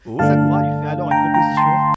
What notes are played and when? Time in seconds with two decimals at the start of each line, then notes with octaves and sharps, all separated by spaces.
0.19 G2 D3 A3 D4 F5 A5
1.11 G5 A#5
1.34 G5 A#5
1.57 A5 C6